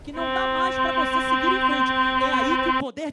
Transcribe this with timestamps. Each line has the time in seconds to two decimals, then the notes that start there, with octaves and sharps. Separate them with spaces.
0.17 C4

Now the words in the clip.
que não dá mais para você seguir em frente. É aí que o poder